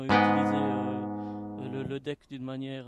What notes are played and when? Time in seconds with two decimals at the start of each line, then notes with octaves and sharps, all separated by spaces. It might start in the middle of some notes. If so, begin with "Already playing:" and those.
0.09 G#2 G#3 B3 B4 G5